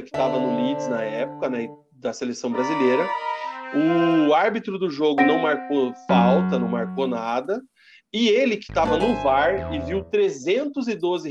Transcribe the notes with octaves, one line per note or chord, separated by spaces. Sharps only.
D3 D4 C5 E5
D#4 F4 D5 A#5 B5
A#4 D#5
C4
C5 F5
C4 F#5 A#6 D7
F#2
G#1
A#3 D4 B4
C5 E5 G#5
E2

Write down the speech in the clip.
que estava no Leeds na época, né, da seleção brasileira. O árbitro do jogo não marcou falta, não marcou nada. E ele que estava no VAR e viu 312